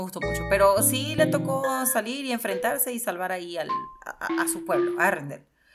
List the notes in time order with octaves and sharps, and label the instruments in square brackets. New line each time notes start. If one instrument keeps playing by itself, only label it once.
[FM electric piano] A#1 E3 G#4 D5 A#6 C#7
A2 C4 D4
B2 D#3 F3 C4 D#4
C5 G#6 A6
[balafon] B4
C6
E4
F4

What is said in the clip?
gustó mucho, pero sí le tocó salir y enfrentarse y salvar ahí al, a, su pueblo, a Arendelle.